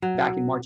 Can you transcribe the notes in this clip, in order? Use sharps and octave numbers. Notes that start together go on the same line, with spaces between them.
F#3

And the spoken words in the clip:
back in March